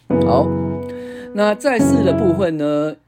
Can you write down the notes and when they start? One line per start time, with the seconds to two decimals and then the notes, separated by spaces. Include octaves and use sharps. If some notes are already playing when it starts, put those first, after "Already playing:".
0.10 F#2 C#3 E3 B3
1.79 F#2 C#3 E3 C#4
2.07 E4